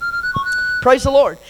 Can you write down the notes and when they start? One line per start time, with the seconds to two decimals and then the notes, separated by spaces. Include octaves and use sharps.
0.01 F6
0.12 F6
0.23 F#6
0.34 C#6
0.45 F#6